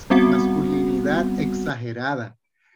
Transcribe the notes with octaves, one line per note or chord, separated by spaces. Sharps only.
G3 B3 C4 F#4 F#5